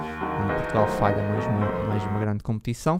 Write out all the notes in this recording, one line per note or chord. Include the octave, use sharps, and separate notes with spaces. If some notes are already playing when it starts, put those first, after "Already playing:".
Already playing: D#2
D#3 F#3
E2 D#5
D#3 F#3 A3 C5
E2 D#5
B2 F#3 A3
F#2 C5
F#3 A3